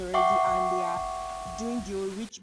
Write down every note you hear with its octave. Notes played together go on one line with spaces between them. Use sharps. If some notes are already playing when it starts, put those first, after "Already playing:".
E5 F#5 G5 C#6 D6 C7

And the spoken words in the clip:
already and they are doing the rich